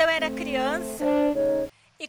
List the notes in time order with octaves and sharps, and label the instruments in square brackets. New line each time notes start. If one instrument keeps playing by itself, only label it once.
[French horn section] A3 C4
[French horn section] D4 [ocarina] C5
[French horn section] C#3 A3 D#4 [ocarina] C#5